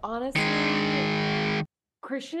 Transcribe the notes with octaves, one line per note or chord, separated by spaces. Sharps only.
D#3 G#3